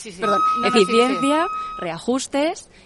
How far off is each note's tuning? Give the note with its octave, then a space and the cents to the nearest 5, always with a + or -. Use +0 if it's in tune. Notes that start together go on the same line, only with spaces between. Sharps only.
D#6 +35
D#6 +30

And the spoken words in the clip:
perdón, eficiencia, reajustes